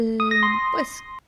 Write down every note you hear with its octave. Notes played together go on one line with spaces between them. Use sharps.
D#6
A#6
C6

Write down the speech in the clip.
pues,